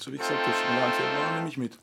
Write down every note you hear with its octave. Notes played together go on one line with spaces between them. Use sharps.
A3 C4 D#4 F4 A4 G5